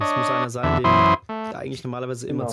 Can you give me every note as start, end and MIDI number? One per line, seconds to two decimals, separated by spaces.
0.01 0.44 62
0.01 0.44 73
0.01 0.44 75
0.63 0.78 40
0.63 0.78 50
0.63 0.78 76
0.84 1.14 42
0.84 1.14 52
0.84 1.14 64
0.84 1.14 72
0.84 1.14 84
0.84 1.14 87
1.29 1.51 57